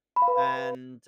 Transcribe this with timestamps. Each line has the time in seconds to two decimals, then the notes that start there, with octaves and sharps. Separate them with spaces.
0.16 B5
0.22 F5
0.28 B4